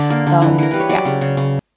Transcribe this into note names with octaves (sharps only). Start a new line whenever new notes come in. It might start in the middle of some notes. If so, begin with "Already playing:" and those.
Already playing: D3 D5
A#3
D3
E3
E3 A#4
G3 B4
C#5
F#3 D5
C#3
C#3
C#3